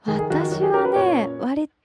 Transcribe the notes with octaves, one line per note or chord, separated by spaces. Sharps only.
D#3 G#4
G#4
D#3 F#4
F#4
F#3 F#4
G#4
C#4 A#4
B4
A#2 C#5
C#4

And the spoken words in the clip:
私はね割